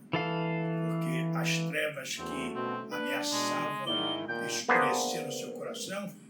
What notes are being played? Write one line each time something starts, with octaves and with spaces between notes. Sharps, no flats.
E3 A4 F5
E2 A3 C4 C#4 F#4
B2 C4
D4 B4
B2 G#3
G#2 D#3 E4 D5 G7
A#2 D#3 G5 G6
A#3 B3 D4 G#4 B4 C5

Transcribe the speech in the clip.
Porque as trevas que ameaçavam escurecer o seu coração